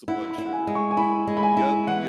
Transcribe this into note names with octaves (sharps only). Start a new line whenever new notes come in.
E4 F#5
B5
E4
F#5
G#5
G#3
C#6
G#5
E4 B5
G#3
B5
G#5
E4
E3 F#5